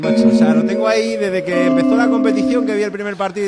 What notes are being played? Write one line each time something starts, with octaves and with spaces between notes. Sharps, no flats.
A3 A#3 F#4 A#4 C#5 D#5
C#5
C4 D4 C5 E5